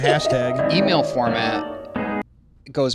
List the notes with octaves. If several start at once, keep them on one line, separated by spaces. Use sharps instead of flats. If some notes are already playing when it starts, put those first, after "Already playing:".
D#5
E5
D#5
D#3 G#3 C4 E4 D5
C#5
A#3 D#4 F#4 A4 D5
G#3 B3 D#4 G#4